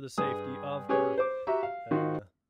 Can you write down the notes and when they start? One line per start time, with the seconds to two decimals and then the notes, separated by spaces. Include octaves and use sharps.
0.18 G2 G#4 B4 D#6
0.89 C#4 G4 G#4 B4 C#5
1.18 C5 D6
1.47 F#4 G4 E5 A#5
1.63 F5
1.91 D#3 F4 F#4